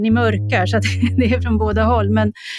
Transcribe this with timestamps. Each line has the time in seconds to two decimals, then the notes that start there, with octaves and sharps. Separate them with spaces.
0.11 G2
0.38 G#2
0.64 G2
0.91 F#2
1.19 F2
1.45 E2
1.73 E2
1.99 G2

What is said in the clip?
ni mörkar, så att det är från båda håll. Men,